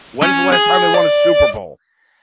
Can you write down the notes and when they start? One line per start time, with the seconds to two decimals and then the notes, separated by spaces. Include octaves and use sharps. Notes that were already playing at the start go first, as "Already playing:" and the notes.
0.22 C#4
0.52 G#4
0.94 D5